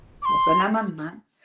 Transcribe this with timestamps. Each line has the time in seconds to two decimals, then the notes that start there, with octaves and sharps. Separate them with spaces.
0.22 D6
0.25 C6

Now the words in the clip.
vos sos la mamá,